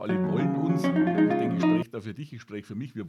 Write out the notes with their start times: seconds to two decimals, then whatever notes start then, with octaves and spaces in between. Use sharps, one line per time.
0.09 F#3
0.24 D#2
0.39 C#3
0.54 D#2
0.69 F#3
0.84 F2 C#4
0.96 D#4
1.00 F3
1.07 F4
1.15 G#3 D#4
1.29 C#3 F4
1.45 F2
1.60 F3 D#4